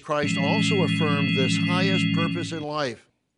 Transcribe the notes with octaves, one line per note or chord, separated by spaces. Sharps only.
A2 E3 F3 G#3 C#4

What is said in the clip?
Christ, also affirmed this highest purpose in life.